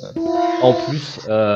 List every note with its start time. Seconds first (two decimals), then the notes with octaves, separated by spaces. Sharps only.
0.16 E4
0.26 F4
0.35 F5